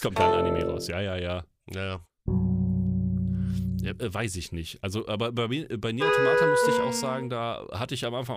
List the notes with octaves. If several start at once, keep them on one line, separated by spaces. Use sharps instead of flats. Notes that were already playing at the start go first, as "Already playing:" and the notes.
F1 A3 A4
C2 G2 B2 F#3
G#4 B4
A#3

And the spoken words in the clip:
kommt da ein Anime raus. Ja, ja, ja. Ja, Äh, äh, weiß ich nicht. Also, aber bei, bei Nier Automata musste ich auch sagen, da hatte ich am Anfang